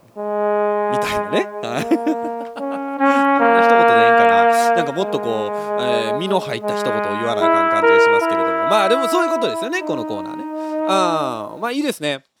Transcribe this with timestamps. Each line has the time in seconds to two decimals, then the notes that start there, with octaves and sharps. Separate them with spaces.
0.18 G#3
1.78 A#3
2.59 C#4
2.99 C#4
3.40 A#3
5.00 G#3
6.62 G#3
7.41 E4
7.82 A#4
8.22 E4
9.82 D#4